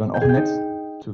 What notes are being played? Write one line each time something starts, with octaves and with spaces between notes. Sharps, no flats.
G5
G#4
G5
D#4